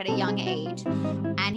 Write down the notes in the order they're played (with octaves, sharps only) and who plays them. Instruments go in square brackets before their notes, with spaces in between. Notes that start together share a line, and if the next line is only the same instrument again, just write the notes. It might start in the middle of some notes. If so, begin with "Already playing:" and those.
[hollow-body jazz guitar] B2 G3 C4 D#4 A4
G#4
F#4
F4
G#2 D#3 G3 C4 E4
D#4
E4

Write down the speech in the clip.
at a young age. And